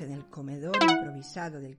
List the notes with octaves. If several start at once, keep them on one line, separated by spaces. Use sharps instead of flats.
C5
E4
F#5